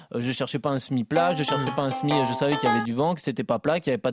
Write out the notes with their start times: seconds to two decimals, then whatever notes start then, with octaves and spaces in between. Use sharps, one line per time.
1.16 C4
1.48 A4
1.66 C#4
1.91 C4
2.11 C3
2.52 A4
2.66 G#4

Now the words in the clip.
je cherchais pas un semi plat, je cherchais mmh. pas un semi. Je savais qu'il y avait du vent, que c'était pas plat, qu'il y avait pas